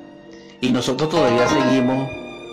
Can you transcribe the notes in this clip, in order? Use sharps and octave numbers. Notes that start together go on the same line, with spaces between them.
G#3
G#3
F4
D#4
E4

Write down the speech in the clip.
Y nosotros todavía seguimos